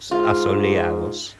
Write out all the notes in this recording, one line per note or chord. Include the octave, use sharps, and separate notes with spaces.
G#2 F4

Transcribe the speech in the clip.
asoleados.